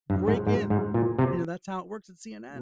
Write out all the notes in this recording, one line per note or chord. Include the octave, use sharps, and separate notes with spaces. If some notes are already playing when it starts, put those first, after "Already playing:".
G2
G#2
G#2
G#2
A#2
C3